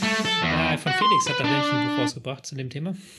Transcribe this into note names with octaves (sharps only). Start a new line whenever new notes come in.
A3
A4
E2
F#4
C6
B4
D4